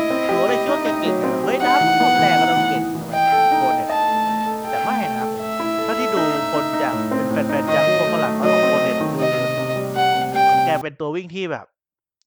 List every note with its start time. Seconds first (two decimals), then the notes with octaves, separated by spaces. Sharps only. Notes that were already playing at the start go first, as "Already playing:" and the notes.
Already playing: E4 D#5
0.10 C4
0.29 G4
0.48 G4
0.67 D#4
0.86 D#4
1.06 F#3
1.24 C4
1.43 G4
1.62 D#4 F#5
1.81 E3
2.00 B3
2.19 E3
2.37 D#4
2.57 E3
2.75 E3
2.95 E3
3.13 D#5 G5
3.32 A4
3.51 D#4
3.70 D#5
3.90 D#5 A5
4.08 A3
4.27 A3
4.46 A4
4.65 A4 G5
4.84 A3
5.03 A3
5.21 A4
5.41 A3 E5
5.60 E4
5.78 A4
5.98 A4
6.16 D#4
6.36 D#4
6.54 D#4
6.73 D#4
6.93 A2
7.11 C4
7.30 A2
7.49 D#4
7.68 D#3 D#5
7.87 F#3
8.05 A3
8.25 A3
8.43 F#3 D#5
8.62 C4
8.81 A3
9.00 D#3
9.19 C3 D#5
9.38 C3
9.57 C3
9.76 G3
9.95 G3 F#5
10.14 C3
10.33 G3 G5
10.52 C3